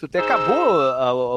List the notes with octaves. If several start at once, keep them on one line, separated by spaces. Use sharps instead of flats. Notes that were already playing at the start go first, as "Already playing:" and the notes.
D#4 G#4 C5 E6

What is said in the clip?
tu tem? Acabou a,